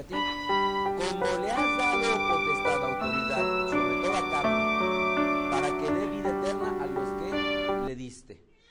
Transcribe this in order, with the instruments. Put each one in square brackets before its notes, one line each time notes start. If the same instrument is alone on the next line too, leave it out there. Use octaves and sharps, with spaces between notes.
[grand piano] D4 [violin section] B5
[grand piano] G3
G4
B4
[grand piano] D4 [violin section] D6
[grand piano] G3
G4
B4
[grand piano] A3 [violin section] E6
[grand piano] F#3
[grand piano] D4 [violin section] D6
[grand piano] F#4
A3
F#3
D4
F#4
D4
G3
F#4
G3
[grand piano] D4 [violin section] D5
[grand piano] G3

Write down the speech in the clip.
a ti. Como le has dado potestad, autoridad sobre toda carne, para que dé vida eterna a los que le diste.